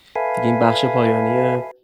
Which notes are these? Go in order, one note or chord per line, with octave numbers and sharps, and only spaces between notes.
A4 B4 E5 F5 G#5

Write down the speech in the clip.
دیگه این بخش پایانی